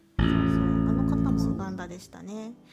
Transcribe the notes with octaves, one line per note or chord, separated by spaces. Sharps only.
A1 F2